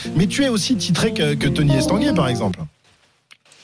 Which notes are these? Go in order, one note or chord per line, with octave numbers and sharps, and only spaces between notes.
A2 F3 A#3
G2 F3
A3
D2 C3 F3
D#4
D4
C4
D4
G2 F3 D#4
F4
G4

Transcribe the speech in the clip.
mais tu es aussi titré que, que Tony Estanguet, par exemple.